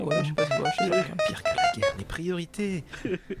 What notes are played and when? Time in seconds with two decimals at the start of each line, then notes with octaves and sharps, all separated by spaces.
0.11 D#5
0.38 D5
0.51 E5
0.65 F#5
0.78 F5
0.92 E5
1.19 D#5
1.45 E5
1.58 F#5
1.64 F5
1.83 C#5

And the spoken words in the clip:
ouais, je sais pas, ouais, je sais pas. Pire que la guerre, les priorités.